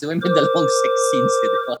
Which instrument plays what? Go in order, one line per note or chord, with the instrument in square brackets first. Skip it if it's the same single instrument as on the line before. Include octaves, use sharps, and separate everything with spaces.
[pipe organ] A#4 C5 D6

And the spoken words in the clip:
Di ba may dalawang sex scenes, eh, di ba?